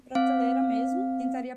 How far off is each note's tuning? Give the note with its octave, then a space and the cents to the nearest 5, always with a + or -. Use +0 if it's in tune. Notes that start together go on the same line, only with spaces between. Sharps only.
C4 +0 F5 +0